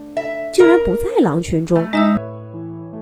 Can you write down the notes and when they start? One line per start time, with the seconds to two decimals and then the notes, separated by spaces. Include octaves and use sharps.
0.17 E5
0.60 A#4
1.76 A3
1.93 G#3 D#4 E5 E6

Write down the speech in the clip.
竟然不在狼群中。